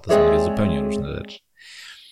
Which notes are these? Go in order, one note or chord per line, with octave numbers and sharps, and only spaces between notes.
G#3 C4 G#4 C#5 D5 E5